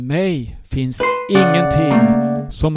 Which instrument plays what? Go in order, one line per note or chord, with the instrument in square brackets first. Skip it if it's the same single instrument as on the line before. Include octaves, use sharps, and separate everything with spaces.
[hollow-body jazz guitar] B4 C6
[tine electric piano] C#3 D5 F#5
[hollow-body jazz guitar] A3 A#3 A#5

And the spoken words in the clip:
mig finns ingenting som